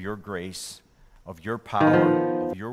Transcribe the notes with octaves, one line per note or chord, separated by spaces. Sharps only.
D#3
B3
F3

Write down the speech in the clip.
your grace, of your power, of your